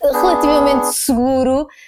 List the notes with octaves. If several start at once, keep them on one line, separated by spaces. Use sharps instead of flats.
B3 D4 G#4